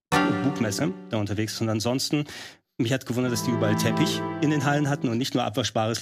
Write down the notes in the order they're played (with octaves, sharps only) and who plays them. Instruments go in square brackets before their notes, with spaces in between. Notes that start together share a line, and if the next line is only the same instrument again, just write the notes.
[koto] F#3 D4 G4 F5
[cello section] G#2 E3 A3 E4 G4